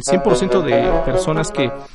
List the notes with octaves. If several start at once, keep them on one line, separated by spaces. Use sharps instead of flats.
C#3
B2
B2
C#3
F#3
E3
F#3
G#3
C#3